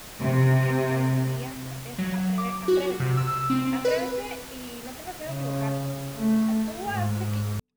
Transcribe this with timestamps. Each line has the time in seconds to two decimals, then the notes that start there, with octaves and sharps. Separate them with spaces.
0.20 C3
1.98 F#3
2.38 D6
2.68 F#4
3.00 C3
3.17 E6
3.50 C4
3.85 B4
5.27 C#3
6.15 A3
6.87 G#2